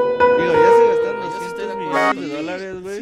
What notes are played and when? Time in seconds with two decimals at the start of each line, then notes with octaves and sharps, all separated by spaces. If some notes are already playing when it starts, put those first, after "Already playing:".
Already playing: B4
0.20 B4
0.54 A#4
1.91 C#4 G#4 D#5 F#5